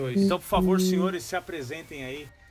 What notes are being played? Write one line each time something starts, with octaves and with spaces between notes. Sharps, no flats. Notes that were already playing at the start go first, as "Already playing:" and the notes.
G3
F#3